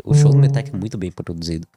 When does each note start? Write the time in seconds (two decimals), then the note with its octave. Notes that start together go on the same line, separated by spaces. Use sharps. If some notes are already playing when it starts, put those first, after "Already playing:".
0.10 D3
0.28 C#3